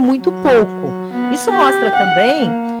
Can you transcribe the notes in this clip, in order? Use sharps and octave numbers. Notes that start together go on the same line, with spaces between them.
F#3
B3
G4
F#5
A#3